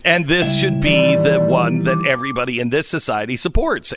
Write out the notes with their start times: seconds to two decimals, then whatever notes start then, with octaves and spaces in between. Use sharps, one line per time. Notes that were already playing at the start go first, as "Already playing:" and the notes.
0.42 C#2 G3 E4 E5
0.84 D#3 E3 G3 D5
1.87 D6